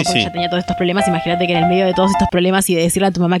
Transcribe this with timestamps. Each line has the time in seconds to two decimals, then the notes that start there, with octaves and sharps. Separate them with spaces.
0.06 F5
0.37 F5
0.68 F5
0.99 E5 G5
1.31 F5
1.54 G5
1.62 F5
1.93 A5
2.03 B5
2.14 F5 A5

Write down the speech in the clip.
Sí, Porque sí. tenía todos estos problemas. Imagínate que en el medio de todos estos problemas y de decirle a tu mamá